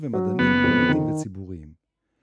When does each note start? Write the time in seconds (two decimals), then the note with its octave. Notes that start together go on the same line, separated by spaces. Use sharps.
0.13 F#3
0.39 F#1 B3
0.64 F2
0.89 D#3